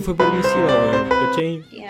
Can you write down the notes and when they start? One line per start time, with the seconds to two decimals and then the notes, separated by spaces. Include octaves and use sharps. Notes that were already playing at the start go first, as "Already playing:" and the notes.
0.20 C2 B4
0.44 C5
0.56 C3
0.69 D5
0.93 C4 C5
1.11 B4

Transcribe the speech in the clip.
fue permisiva, weón, ¿cachai?